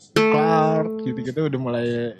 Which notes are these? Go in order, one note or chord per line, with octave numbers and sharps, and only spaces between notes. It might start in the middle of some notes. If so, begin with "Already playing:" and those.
A3